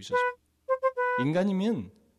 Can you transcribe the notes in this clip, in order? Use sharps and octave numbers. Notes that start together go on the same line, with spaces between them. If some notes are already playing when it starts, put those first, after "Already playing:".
B4
C5
C5
B4